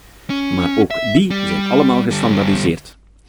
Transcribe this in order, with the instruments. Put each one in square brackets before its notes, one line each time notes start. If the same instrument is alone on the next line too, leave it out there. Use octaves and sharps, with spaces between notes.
[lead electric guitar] C#4
E5
G3
D3 G3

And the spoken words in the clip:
Maar ook die zijn allemaal gestandaardiseerd.